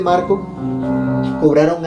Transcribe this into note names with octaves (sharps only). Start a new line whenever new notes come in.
C#2 C6
F#3
C3
C2
C2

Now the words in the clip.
Marco cobraron